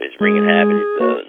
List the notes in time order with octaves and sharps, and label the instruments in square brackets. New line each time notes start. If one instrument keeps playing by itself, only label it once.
[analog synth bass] G#3 [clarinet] G#4
[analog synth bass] A#3 [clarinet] F#4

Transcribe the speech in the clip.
is Reinhabited, the,